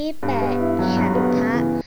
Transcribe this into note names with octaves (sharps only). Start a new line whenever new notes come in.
G2
B3
E4
F#3
G2
B3
C#3
E3